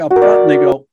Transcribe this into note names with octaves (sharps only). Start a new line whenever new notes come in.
F#4
A#4
D5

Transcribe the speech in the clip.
up front and they go,